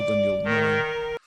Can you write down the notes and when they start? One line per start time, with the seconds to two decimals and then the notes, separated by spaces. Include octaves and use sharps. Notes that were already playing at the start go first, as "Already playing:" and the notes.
Already playing: D5
0.45 D#3 A#4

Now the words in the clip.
o Danilo não era.